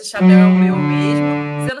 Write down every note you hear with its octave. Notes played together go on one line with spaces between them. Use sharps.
F#3
D3